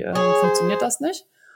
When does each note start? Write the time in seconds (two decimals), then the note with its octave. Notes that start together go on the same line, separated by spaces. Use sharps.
0.15 G#4 C#5
0.44 C5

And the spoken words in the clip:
ähm, funktioniert das nicht.